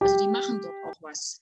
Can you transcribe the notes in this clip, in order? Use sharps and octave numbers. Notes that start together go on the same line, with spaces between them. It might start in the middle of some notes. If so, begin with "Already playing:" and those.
G4